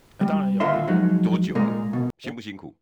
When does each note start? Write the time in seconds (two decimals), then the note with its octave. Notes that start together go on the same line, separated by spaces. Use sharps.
0.21 G3
0.60 D#2 D3 F4 A#4 E5 C6
0.87 F3 F#3 G#3 D#4
1.55 A#2 G#3 A#4
1.93 B2